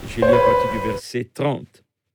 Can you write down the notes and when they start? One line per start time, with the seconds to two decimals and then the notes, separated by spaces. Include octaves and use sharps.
0.22 C5
0.28 C#5
0.33 B4